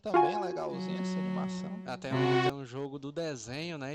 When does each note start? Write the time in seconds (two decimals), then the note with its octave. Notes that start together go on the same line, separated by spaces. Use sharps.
0.14 F4 F#4 G#5
0.71 F#3
2.11 C3 F#4